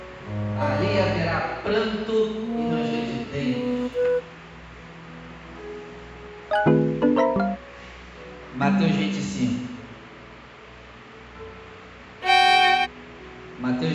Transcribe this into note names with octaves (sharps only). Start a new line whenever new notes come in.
G#2
D4
A#3
B3
B4
D#5 G#5 F#6
D#3 A3 C4 F4 G#4 B4
B3 D4 A4 B4
A#4 C5 E5 A#5 B5
G3 F5
G3
F#4 G5